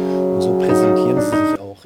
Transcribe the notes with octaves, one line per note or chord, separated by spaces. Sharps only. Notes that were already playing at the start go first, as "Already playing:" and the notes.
Already playing: F#2 C#3 F#3
D#4
D4
D#4